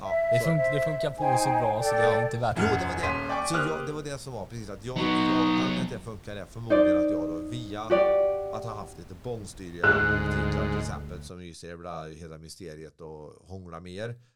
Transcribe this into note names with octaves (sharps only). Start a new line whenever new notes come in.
E5
C5 E5
D#4 C5 G5 G#5
A4 D5 G5
E1 F#2 F#5 F6
D#1 C#4 C6 B6 D#7
D5 G5 G#5 C#6 D6
A#3 G4 C5 D#6 F6 F#6
F#3 B3 D#4 F#4
D#4 C5 D5
F#4 G4 D5
D2 G#2 G#4 F#6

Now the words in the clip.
Ja, det, fun det, funkar på så bra så det ja. är inte värt Jo, det var det. Så jag, det var det som var precis att jag, jag anledningen till att det funkar är förmodligen att jag då via att ha haft lite bångstyriga boktitlar till exempel som ser hela mysteriet och hångla mer.